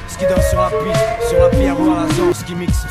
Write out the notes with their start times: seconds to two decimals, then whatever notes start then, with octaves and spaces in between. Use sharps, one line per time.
0.20 C#5
0.37 D#5
0.55 C#6
0.71 A4
0.87 E5
1.06 F5
1.19 A#4
1.32 C5
1.54 C#4
1.77 D#4
1.99 D#4
2.15 F4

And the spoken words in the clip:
qui danse sur la piste, sur la pierre ou à la zone, ce qui mixe,